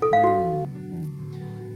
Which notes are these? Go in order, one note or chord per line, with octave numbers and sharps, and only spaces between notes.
A4
F5
F#4